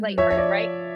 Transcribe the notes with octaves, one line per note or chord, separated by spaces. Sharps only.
F3 C#5 E5
C#5
D5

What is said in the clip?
lighthearted, right?